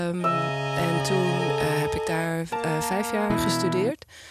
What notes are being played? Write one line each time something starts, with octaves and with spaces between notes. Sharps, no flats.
C#3 D#5 E5 G#5 A#5
A4
A#3 A#4 A5
B2 E3 E4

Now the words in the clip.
En toen eh, heb ik daar vijf jaar gestudeerd.